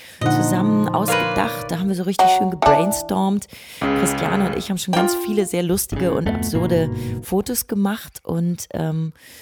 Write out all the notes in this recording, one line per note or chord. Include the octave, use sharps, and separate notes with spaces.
A#2 D3 F3 D#4 D#5 F#5
A#4 B4 C#5 D5 F5
F#3
E3 D4
C#2 C#3
F4 G5
G#1 C#3
D1 F2 A3 B3
G1 G#2 B2 A#3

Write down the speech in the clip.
zusammen ausgedacht. Da haben wir so richtig schön gebrainstormt. Christiane und ich haben schon ganz viele sehr lustige und absurde Fotos gemacht und ähm,